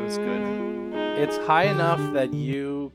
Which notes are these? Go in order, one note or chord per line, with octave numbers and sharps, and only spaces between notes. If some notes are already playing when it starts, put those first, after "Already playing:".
Already playing: G#3 F4 G#4
B3
F4
D#4 G#4
G#4
D3 G4
D4
D3